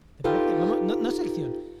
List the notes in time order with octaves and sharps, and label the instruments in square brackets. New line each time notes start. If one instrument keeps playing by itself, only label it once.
[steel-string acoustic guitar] D#4 F4 G4 A4 B4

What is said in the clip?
¿Te parece? Vamos, no, no sección.